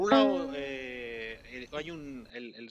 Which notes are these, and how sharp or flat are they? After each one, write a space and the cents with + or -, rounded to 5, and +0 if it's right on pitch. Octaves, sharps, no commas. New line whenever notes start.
C#4 -40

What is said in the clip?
un lado, eh, hay un, el,